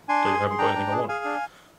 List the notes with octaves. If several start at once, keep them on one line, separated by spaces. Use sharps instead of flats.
D4 G#5 C6
G#4
G#4
C6
D4 G5 A#5
D4
G#4
G#4 F5 G#5
D4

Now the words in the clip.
they haven't got anything I want.